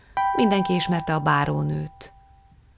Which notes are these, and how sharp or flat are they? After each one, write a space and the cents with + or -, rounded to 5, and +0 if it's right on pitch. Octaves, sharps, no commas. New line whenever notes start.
G5 +0 B5 +0